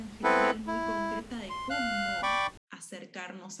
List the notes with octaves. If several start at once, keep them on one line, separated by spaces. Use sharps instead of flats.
B3 C4 E4 A4 B4
E4
C6
F5 F#6
D5 G5 B5 C#6 D6